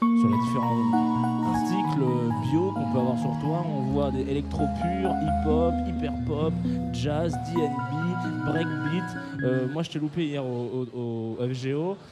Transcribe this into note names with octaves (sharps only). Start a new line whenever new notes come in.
A#3 C#6
B2
B5
B2
A#5
A#3
D#4 F#5
B2
F#5
D#4 A#5
G#5
D#4
D#3 B5
A#3 A#5
G#2 G#5
G#2
A#3 F5
A#3 G#5
D#3 G#5
D#3 G#5
G#3
D#2
C#4
D#2
G#3 F5
G#3 F5
G#3 F#5
D#2 F5
B3
B3
B3
A#2
F3
B3
A#2
A#2
A#2 F#5
B3 B5
A#2 F6
F3 F6
D#4 F#6
D#4
G#6
F#6
D#4 G#6
G#6
F3
C#4 F#6
C#3 G#6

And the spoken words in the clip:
sur les différents articles euh, bio qu'on peut avoir sur toi, on voit des électro purs, hip-hop, hyper-pop, jazz, D&B, breakbeat. Euh, moi, je t'ai loupé hier au, au- au FGO,